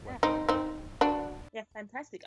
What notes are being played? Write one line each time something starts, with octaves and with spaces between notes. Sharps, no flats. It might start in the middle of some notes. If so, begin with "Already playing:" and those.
C4 D#4
C4 D#4
D4 F#4